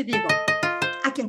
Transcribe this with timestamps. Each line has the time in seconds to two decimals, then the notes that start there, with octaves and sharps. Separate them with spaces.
0.13 A4
0.29 D#5
0.48 D#5
0.63 F4
0.82 C5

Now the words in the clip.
y digo, a quien